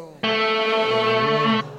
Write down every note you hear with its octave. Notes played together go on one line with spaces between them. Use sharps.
A3